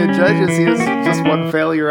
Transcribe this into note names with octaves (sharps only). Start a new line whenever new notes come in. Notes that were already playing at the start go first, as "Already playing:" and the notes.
Already playing: G3
C#4
E3
E3
A#3 A#4
F#4
C#4 G4
E3 E4
E3 D4